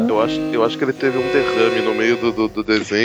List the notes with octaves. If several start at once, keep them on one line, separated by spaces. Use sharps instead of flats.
D#3 C4 D#4
F#4 B4 C5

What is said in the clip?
Eu, acho, eu acho que ele teve um derrame no meio do, do, do desenho